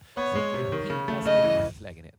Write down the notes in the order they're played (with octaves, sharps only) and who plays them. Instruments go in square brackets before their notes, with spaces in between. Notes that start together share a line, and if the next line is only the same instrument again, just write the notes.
[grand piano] B3 [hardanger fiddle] C#5
[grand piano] G#3
C3
D#3
C#3
A3
[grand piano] C#3 [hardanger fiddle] D#5
[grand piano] E3